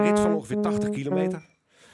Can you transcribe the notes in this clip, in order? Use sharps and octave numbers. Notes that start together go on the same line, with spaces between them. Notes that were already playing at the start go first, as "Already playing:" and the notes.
Already playing: G#3
G#3
F#3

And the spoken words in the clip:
rit van ongeveer 80 kilometer.